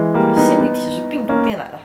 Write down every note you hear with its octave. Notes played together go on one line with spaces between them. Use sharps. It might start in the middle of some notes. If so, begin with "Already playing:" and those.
Already playing: E3 G#3
G3 A#3
B3 D#4
B3 D#4
A#3 C#4